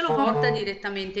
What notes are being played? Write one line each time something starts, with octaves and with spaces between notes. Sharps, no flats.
D#3
C#4
A3
D3